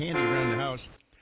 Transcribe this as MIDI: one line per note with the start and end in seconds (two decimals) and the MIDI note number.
0.13 0.67 50
0.13 0.67 60
0.13 0.67 65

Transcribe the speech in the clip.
handy around the house.